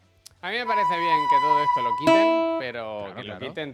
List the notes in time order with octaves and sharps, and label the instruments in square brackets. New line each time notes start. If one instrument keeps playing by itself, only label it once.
[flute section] B5
[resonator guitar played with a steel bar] E4